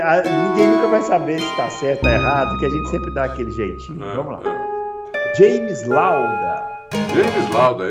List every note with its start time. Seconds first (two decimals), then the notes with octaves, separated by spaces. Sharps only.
0.24 E4 F#4 A5
0.59 E4 G#4 C#6
1.38 A#4 D#5 G5 C6
2.03 C2 D#6
4.45 G#4
5.14 D5
5.91 A4 G#5 F6
6.91 D#3 G#3 A#4
7.09 G#4
7.23 A#3 G#4
7.52 E3